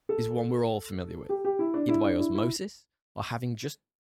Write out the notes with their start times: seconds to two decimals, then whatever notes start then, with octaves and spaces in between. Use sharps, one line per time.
0.09 A4
1.29 G4
1.45 G4
1.59 E4
1.74 D4
1.89 E4
2.04 D4
2.19 E4
2.35 E4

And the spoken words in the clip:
is one we're all familiar with, either by osmosis or having just